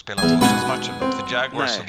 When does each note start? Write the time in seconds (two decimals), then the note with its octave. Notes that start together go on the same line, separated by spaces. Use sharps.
0.18 E2 G#5
0.41 G#2 B2 B4 F#5 G#5
1.02 C4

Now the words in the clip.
spela en torsdagsmatch eller något, för Jaguars såg